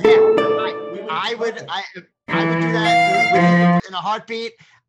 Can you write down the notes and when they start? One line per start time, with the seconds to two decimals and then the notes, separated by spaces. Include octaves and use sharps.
0.05 A4
0.38 D5
2.28 E3
2.84 F5
3.34 F3